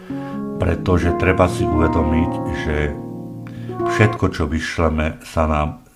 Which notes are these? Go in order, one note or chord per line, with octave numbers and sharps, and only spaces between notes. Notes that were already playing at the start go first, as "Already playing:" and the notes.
Already playing: F#3
C#3 C#4
G#3
D#3
D#3
A#3 F4
A#2
A#2
F4
A#2 D#4
F3 C4
A#2 C#4
D#3
A#3
A#3
F3
A#2
A#2
F#4
A#3 F4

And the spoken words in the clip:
Pretože treba si uvedomiť, že všetko, čo vyšleme, sa nám